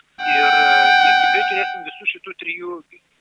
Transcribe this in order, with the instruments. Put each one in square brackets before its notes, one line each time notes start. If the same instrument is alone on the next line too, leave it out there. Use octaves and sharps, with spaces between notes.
[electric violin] F#5 G5